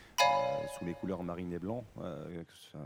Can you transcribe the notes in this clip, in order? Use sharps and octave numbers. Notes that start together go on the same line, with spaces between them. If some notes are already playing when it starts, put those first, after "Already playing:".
C#5 D5 F5 G#5 A#5 B5